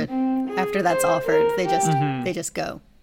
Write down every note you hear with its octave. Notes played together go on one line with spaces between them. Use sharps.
C4
G#4
C5
A#4
G4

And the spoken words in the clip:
it after that's offered they just mm-hmm. they just go